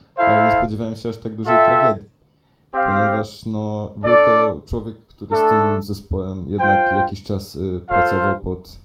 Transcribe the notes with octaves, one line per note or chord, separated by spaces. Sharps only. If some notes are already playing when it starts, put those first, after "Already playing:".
E4 A4 C5 F5
F4 A4 E5 G5
C4 G4 C5 F5
D4 A4 D5
A3 D4 A4
F4 C5 G5
F4 A4 C5 F5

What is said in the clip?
ale nie spodziewałem się aż tak dużej tragedii. Ponieważ no, był to człowiek, który z tym zespołem jednak jakiś czas y, pracował pod